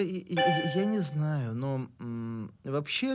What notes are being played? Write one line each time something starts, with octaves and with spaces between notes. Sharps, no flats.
C5 G5 A6 F#7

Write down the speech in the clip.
и, и, я не знаю, но м, вообще